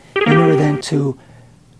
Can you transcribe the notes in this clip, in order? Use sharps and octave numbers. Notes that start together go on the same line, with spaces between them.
G4
G#4
A#3
G4